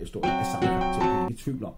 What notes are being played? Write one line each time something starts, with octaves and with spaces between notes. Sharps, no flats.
F#3 C4 F#4 G5
F#3 C4 F#4 F#5
G5
F#3 C4 F#4 A5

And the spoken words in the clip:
historier af samme Ja. ja. karakter. Det er jeg ikke i tvivl om.